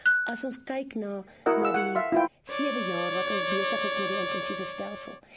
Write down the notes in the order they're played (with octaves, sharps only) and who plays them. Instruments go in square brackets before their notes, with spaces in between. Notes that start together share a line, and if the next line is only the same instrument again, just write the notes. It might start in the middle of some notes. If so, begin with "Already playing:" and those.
[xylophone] F#6
[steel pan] E4 F#4 A#4 D#5 F#5 E6
G#4 F5 F#5 E6
F#5
E5 F5 C6
E4 F4 G5
[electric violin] C#5 D5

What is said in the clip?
as ons kyk na na die 7 jaar wat ons besig is met die intensiewe stelsel